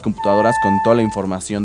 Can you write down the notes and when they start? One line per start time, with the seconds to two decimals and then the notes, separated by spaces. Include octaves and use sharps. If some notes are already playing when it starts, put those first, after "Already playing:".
0.19 A5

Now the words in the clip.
computadoras con toda la información